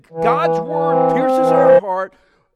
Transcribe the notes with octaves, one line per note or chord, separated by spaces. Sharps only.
E3
E3
E3
C4
C4
E3
C#5
C5